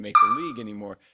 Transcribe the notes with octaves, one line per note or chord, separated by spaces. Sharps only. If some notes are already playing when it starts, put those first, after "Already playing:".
D6